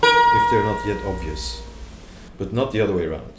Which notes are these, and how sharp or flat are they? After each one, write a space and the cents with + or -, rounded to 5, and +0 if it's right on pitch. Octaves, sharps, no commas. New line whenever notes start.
A#4 +35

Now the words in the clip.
if they're not yet obvious. But not the other way around.